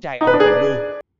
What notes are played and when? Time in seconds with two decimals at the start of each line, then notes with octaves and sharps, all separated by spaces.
0.21 D#4
0.27 B4
0.34 D4
0.40 G#4
0.46 D5